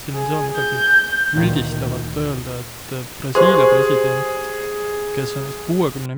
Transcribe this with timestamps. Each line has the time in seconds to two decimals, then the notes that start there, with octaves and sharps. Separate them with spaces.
0.14 G#4
0.56 G6
1.35 D2 A#2 D#3
3.35 G4 G#4 C5 C6